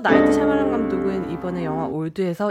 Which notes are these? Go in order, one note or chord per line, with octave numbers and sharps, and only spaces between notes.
C#2 G2 A#3 C4 G4 A4 D#5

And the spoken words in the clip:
나이트 샤말란 감독은 이번에 영화 올드에서